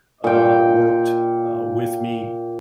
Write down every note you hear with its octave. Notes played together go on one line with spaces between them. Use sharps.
A#2 G5